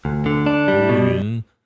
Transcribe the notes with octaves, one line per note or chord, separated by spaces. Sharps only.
D2
D3
D4
G3
B2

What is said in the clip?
乌云